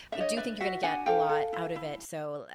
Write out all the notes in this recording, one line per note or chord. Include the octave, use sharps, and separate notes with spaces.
D4 E5
C#5 D#5
B4 D5 E5
F#4 E5 F#5
D4 F#5 G#5
A4 F5 G5
A4
E4
E4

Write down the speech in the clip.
I do think you're going to get a lot out of it. So